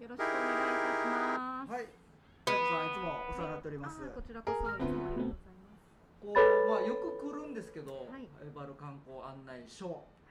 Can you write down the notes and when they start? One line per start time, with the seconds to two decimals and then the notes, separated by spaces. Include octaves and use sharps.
0.19 D#4 E4 G4 G#4 A#4
2.47 B3
4.47 G#4 A#4
4.65 A1 A#5 F6
4.80 D2 B3 C4 F4 B4
5.16 B2 A3 C4
6.35 A4 B4 C#5 B5 A6